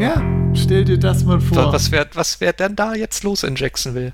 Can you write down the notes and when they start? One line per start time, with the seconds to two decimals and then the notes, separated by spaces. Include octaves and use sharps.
0.16 F1 F2 C3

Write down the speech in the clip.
ja, stell dir das mal vor. Was wäre was wär denn da jetzt los in Jacksonville?